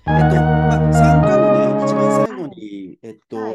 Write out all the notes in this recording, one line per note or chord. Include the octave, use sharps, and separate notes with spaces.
D#2 D#3 A#3 G#5
F#5
F#5
F5
C#3 G#3 D#4 D#5
C#5
C#5